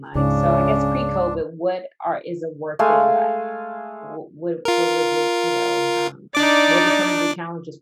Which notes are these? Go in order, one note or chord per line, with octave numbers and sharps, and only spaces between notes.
C#2 G#2 C#3 C#4 D4
G#3 A3 F5 G#5
F4 A#4
D4 D#4 D5 D6